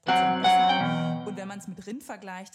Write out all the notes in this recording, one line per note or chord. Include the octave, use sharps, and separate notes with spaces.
F#2 F#3 C4 F#5
F#2 F#3 C4 F#5
G5
E2 B2